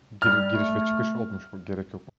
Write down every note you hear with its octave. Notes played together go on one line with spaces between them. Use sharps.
G3 F6
A3